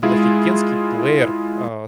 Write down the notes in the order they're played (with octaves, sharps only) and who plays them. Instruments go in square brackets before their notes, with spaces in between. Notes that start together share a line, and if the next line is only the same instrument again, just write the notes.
[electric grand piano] G#3 E4 F4 G#4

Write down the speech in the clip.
был офигенский плеер э,